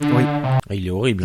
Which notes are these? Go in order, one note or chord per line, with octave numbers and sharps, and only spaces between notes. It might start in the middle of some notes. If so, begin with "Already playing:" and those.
Already playing: D3
C3